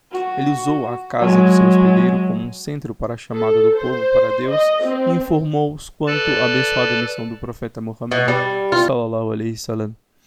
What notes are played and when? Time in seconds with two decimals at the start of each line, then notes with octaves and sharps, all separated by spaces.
0.12 F#4
1.19 F#3 G#3
3.33 A4
3.76 C5
4.49 D#5
4.84 C4
6.07 A4 B4 D5 A5
8.12 B2
8.28 G3
8.72 F4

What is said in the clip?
Ele usou a casa do seu hospedeiro como um centro para a chamada do povo para Deus e informou-os quanto à abençoada missão do profeta Muhammad sallallahu alaihi wasallam.